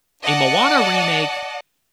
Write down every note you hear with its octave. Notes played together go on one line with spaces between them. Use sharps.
D5 D#5 F#5 A5